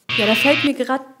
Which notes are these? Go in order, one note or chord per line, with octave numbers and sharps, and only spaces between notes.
B2
A#2
B2
A#2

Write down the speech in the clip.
Ja, da fällt mir gerade